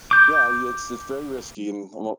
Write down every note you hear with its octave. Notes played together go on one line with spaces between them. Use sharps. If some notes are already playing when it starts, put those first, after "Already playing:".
D6 G6